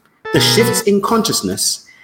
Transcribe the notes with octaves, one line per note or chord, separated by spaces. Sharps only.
A4
B2 G#4 A#4
F#3 A4 B4